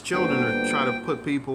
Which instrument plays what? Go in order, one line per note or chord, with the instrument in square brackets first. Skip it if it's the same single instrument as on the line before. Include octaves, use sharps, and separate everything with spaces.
[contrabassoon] G1 [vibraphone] A#3 B4 C5 [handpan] D4 F#4 G4 [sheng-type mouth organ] G5